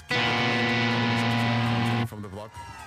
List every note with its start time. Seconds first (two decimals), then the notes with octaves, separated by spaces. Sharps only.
0.11 A#2 B3